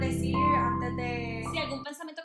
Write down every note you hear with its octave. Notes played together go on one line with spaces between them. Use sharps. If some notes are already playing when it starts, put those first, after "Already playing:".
Already playing: F1 F2 E3 G3
C6
D6